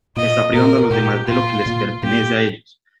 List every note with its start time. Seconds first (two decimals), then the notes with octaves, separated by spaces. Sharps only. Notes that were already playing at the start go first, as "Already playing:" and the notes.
0.16 A#2 A#3 D#5
0.53 A#2 A#3 A#4
0.91 A#2 A#3 G4
1.28 A#2 A#3 F4
1.66 A#2 A#3
2.03 A#2 A#3 G4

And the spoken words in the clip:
está privando a los demás de lo que les pertenece a ellos.